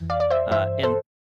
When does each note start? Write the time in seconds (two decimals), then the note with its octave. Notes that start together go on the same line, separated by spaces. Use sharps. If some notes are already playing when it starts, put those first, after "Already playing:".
Already playing: F2 E3
0.10 D5 F5
0.20 D5
0.30 C5 E5
0.51 G2 E3 C5 E5
0.83 A4 C5